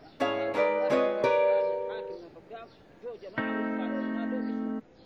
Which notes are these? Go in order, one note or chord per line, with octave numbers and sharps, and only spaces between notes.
A2 C#4 E4 G#4 C#5 F5
G#3 D#4 A#4 B4 D5
G#3 C4 F4 B4 C#5 D#5
G4 A#4 B4 C#5 D5
A3 C4 D#4